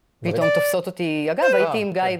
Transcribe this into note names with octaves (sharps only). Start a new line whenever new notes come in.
D5
C5
B4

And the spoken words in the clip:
פתאום תופסות אותי, אגב, הייתי עם גיא כן.